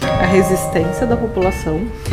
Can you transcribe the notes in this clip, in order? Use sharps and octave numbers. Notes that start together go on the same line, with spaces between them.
F2 D#3 C#5